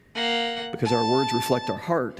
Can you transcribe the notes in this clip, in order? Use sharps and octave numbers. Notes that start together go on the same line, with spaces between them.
A#3 F#5
A5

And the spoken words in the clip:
Because our words reflect our heart.